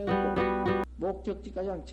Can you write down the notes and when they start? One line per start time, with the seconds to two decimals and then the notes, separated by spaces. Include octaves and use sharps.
0.07 G3 B3 F#4
0.36 G3 B3 F#4
0.66 G3 B3 F#4